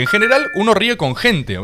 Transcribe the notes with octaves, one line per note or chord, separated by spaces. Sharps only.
F6
D7
A6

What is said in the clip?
En general, uno ríe con gente.